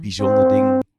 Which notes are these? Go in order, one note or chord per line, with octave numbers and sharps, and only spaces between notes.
C4